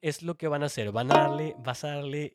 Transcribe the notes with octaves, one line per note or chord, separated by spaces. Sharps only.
D#4 F4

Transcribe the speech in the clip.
es lo que van a hacer. Van a darle, vas a darle